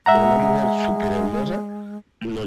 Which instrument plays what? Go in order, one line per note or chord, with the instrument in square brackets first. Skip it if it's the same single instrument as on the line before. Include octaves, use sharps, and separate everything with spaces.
[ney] G#3 [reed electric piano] E5 F#5 A#5